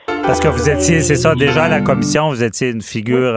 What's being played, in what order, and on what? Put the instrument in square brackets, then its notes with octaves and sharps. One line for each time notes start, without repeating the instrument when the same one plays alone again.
[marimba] D4 [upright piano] F4 A4
[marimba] E2 [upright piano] G4 B4
[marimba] E2
D4
D4
B2
B2
B2
B3
[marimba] D3 [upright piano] F4 A4
[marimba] G3
D3
D4